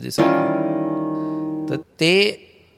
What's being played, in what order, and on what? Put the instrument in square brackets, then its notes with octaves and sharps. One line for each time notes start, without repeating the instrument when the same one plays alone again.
[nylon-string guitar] D#3 G3 C#4 [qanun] E3 F4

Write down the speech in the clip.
दिसायला. तर ते